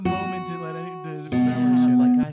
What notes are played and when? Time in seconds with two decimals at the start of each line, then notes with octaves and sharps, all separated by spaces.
0.05 F#4
1.32 B2